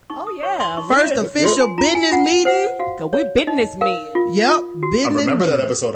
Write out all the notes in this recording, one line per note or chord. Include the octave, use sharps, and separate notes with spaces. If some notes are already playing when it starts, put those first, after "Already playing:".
D#4 C#6
D#6
C#5 C#6
C6
D#4 C#6
C#5
F4 C6
G#5
F4 A#5
G#5
F4 F#5
C5 F#5
F#4 F5
C#5
D#4 D#5
A#4 F5
F4
F4
F#4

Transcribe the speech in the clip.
Oh yeah, First really. official business meeting. Cause we business men. Yep, business. I business. remember that episode.